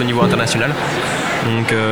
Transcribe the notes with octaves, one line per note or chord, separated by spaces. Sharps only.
D3 F#3 G#4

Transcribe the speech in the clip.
au niveau international. Donc